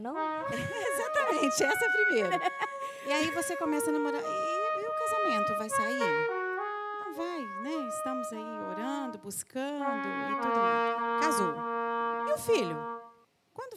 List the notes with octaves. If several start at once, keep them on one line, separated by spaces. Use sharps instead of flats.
D#4
C#5
D#5
F#5
C#5
C#5
C#5
A#4
D#5
D#5
C#5
A#4
F#4
G#4
C#5
D#5
D#4
C#4
A#3
A#3
A#3
A#3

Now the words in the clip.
não? Exatamente, essa é a primeira. E aí você começa a namorar. E, e o casamento vai sair? Não vai, né? Estamos aí orando, buscando e tudo mais. Casou. E o filho? Quando